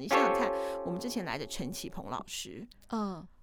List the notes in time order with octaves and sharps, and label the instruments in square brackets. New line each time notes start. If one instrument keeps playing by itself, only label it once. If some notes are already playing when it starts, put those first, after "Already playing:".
[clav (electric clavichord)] C#4 F4 G4 A4 C5 C#5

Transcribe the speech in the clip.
你想想看，我们之前来的陈启鹏老师，嗯。